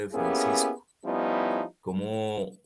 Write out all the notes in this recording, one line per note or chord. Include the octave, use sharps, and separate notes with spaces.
A#3 B3 C#4 E4 G4 G#4
F3 G3 B3 C#4 D#4 E4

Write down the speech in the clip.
de Francisco, cómo